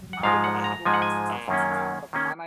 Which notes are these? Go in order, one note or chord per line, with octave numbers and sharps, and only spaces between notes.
F#5
G#2 F3 G#3 F5
F#5
A#5
G#2 F3 G#3 G#5
F#5
G#5
F#2 D#3 A#3 C#4
D#3 A#3 C#4